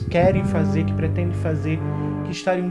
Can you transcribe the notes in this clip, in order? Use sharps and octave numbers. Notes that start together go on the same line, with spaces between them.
G1 G2 G3
D3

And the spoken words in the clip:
querem fazer, que pretendem fazer, que estariam